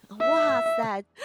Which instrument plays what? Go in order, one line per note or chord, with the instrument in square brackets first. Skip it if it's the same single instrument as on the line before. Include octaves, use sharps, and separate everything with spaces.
[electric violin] E5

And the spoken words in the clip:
哇塞，